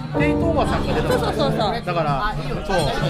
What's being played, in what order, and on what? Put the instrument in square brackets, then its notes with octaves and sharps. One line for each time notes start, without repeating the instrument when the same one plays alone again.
[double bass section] F#1 C#2 [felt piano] D4 A#4 D5
[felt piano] A3